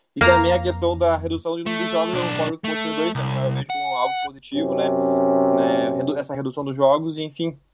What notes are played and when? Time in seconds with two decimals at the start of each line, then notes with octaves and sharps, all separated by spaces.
0.21 F2 A#3 F5 A#5
1.66 A3
2.13 B1 D4
2.64 A3
3.15 C2
3.70 F#5
4.53 F#2 C3 C#4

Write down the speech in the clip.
E também a questão da redução de número de jogos, eu concordo com vocês dois também, eu vejo como algo positivo, né? né? Essa redução dos jogos, enfim,